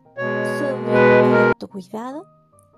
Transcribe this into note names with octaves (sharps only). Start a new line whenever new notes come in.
B2 G#3 C#5
B4
A#4